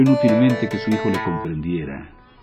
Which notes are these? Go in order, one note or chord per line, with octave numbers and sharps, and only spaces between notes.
D4
E3
A3
A3
A3
A2